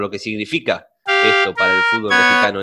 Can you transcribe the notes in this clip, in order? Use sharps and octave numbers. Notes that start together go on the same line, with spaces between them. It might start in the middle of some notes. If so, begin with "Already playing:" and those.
G4 F5
A#4
B3 C#5 G#6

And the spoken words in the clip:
lo que significa esto para el fútbol mexicano